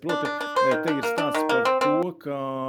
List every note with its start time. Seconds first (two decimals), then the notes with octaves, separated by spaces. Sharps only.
0.09 D4
0.25 D4
0.41 D4
0.56 C5
0.71 D#3
0.88 D4
1.03 A#3
1.18 D4
1.34 D#3
1.49 A#3
1.65 C4
1.81 C4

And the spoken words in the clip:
Proti, te ir stāsts par to, ka